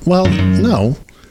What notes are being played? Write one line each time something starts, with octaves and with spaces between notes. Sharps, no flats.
F#2
D#3
F#2